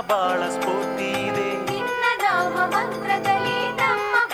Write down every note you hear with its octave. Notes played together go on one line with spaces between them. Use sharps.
E3 G#3 C4 E4 A4
G#4
B4
C3 E3 A3 C5
B4
G#4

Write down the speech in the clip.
ಬಾಳ ಸ್ಫೂರ್ತಿ ಇದೆ. ನಿನ್ನ ನಾಮ ಮಂತ್ರದಲ್ಲಿ ನಮ್ಮ